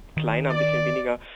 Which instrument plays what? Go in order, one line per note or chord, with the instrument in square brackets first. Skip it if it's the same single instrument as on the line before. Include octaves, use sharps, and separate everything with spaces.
[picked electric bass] D#3
[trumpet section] D5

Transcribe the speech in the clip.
kleiner, ein bisschen weniger